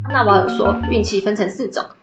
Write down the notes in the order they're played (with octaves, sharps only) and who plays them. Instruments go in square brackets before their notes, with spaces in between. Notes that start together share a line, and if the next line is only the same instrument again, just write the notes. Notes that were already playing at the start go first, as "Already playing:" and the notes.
Already playing: [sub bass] G#2
[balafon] C#4
F#4
A#3
[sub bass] E2 [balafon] A#3
[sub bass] E2 [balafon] C#4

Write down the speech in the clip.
纳瓦尔说，运气分成四种，